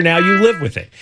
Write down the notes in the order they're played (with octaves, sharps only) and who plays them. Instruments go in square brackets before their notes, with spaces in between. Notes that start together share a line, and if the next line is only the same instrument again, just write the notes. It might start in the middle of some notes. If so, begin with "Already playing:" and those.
[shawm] E4